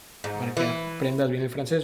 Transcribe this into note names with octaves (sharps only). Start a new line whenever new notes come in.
G#2
E3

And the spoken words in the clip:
para que aprendas bien el francés.